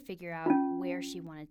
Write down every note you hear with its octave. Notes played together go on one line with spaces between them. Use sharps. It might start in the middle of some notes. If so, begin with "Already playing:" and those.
C#4 F4